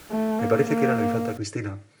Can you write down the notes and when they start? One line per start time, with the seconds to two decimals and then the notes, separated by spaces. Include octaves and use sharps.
0.10 A3
0.39 A#3
0.68 A#3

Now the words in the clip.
me parece que era la infanta Cristina,